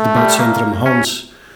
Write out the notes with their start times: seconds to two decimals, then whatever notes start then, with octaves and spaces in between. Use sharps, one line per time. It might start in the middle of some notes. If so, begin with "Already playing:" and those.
Already playing: A3
0.16 G3
0.39 A#3
0.86 C#4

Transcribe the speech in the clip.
debatcentrum Hans